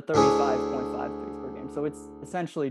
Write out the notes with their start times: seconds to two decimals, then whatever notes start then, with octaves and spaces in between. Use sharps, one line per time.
0.14 D2 D4 E4 G#4 C#5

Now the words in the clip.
35.5 threes per game. So it's essentially